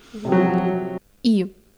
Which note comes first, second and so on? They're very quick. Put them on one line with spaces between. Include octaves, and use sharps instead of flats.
C3 F3 F#3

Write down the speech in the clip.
Угу. И